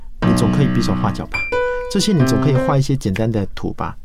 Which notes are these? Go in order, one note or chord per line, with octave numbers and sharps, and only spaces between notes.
B1
D7
B4
C3
C4